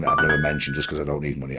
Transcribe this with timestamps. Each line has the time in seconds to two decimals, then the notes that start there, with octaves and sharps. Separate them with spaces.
0.07 D6
0.18 F#6
0.29 G#6